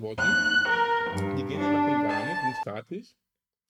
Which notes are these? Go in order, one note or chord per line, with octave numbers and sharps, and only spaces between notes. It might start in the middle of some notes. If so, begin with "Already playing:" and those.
F#6
A#4
G2
D4
A5